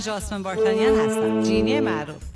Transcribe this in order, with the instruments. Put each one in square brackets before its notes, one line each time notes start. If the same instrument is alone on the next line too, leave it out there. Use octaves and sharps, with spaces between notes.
[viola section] A3
[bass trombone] A2